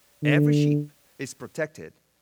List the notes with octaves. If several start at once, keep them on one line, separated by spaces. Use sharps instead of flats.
D3